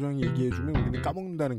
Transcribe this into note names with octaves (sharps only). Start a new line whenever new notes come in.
C3 E3
F2
F#1 C#2 G#2 B2
E2 C3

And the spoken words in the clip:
장이 얘기해 주면 우리는 까먹는다는